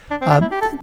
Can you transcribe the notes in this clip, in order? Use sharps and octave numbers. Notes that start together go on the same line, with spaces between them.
D4
C4
D4
E4
G4
A4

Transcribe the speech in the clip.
uh,